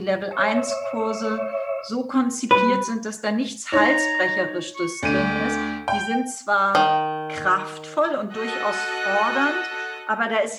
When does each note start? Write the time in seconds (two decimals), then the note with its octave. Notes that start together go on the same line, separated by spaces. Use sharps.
0.32 C#5 E5
2.51 G3 B4
3.72 D#4 C#5 A#5
4.76 C#6
5.03 D2 G4 D#7
5.88 G5
6.75 D#3
8.33 F#4 A4 D#5 F#6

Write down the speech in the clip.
Level 1-Kurse so konzipiert sind, dass da nichts Halsbrecherisches drin ist. Die sind zwar kraftvoll und durchaus fordernd, aber da ist